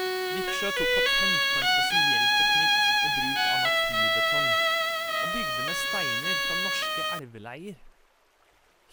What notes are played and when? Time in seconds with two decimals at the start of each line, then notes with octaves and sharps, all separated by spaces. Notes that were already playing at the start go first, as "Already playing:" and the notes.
Already playing: F#4
0.48 C#5
0.77 B4
1.06 C#5
1.64 F#5
1.92 G#5
3.36 F#5
3.65 E5
3.94 E5
5.10 D#5
5.68 C#5
6.25 C#5
6.82 D#5